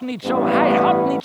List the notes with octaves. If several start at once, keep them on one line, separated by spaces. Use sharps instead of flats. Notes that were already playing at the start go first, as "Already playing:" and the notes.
A1 G2 B3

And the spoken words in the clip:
niet zo, hij had niet